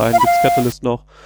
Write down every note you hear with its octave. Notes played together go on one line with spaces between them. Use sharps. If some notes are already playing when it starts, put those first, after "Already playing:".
F5
B5
F5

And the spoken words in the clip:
dahin gibt's Catalyst noch.